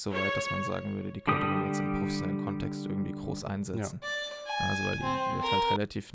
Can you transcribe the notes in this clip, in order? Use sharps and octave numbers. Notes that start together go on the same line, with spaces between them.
C#5
D3 G3 G4 D#6
D5
G#5
C4
A#4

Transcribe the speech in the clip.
so weit, dass man sagen würde, die könnte man jetzt im professionellen Kontext irgendwie groß einsetzen. Ja. Also weil die wird halt relativ